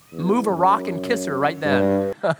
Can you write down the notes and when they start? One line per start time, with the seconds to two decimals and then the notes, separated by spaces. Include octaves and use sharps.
0.13 E2
0.50 F#2
1.66 G2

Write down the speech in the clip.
move a rock, and kiss her right then.